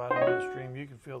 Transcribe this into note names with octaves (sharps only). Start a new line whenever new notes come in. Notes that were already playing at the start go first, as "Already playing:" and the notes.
C5
D#5
C#5
F#4